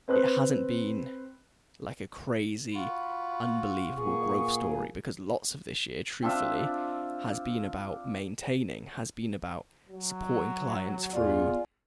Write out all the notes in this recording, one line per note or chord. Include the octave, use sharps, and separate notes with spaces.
C4 B4 C5 F#6
F4 F#4 B5
A#2 B3 G#4 C#6
C4 D4 F4 E5
F#3
E2 F4 D5 G#5